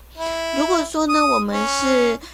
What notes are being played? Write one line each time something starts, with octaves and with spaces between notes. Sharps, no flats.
E4
D#6
C#4